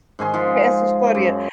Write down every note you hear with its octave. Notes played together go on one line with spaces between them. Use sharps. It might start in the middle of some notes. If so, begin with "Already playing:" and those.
G#2 D#3 G#4 C6
G#2 F3
F#2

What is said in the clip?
essa história,